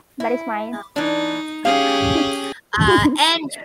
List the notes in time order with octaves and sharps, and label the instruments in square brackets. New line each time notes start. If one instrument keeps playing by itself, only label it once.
[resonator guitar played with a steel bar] E4
[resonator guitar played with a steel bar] E3 D4 [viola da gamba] D#4
[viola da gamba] C#4 G4 G#4 [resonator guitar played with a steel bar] F5